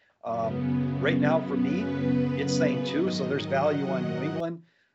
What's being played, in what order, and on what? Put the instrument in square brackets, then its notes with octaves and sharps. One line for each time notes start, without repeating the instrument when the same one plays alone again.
[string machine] F#2 C#3 B3
B4
G#2 D#3 F#3 D#5
F#5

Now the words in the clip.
um, right now, for me, it's saying two. So there's value on New England.